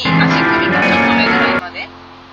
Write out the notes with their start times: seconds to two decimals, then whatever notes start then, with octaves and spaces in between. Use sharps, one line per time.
0.05 D3 E3 G#3 C4 D4
0.30 A3 E4 F4 G4
0.69 F#3 C#4 D5
0.82 A3 A#3 C#4 C#5 F#5 G#5
1.26 B3 D4 F#4 A4 A#4 C#5